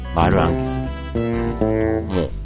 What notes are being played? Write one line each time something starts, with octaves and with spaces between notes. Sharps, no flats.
D2
C3
A#2
A2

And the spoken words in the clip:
丸暗記すると。もう、